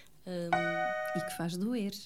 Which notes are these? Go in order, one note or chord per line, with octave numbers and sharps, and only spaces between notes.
D#5 F#5